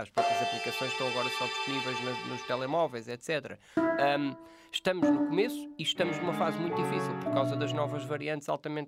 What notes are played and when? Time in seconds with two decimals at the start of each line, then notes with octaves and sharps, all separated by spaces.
0.18 G4 A4 F5
3.77 E4
5.02 D4
5.97 D3 D#3 G3
6.30 G#3
6.70 C#3 F#3 A4 F#5 A5
7.26 B2 D4 E5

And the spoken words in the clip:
as próprias aplicações estão agora só disponíveis nas, nos telemóveis, etc. Um, estamos no começo e estamos numa fase muito difícil por causa das novas variantes altamente